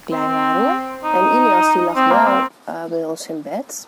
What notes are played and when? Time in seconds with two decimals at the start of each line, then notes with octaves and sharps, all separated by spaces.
0.12 C4
1.04 D#4
1.96 C4
2.11 A#3
2.27 C4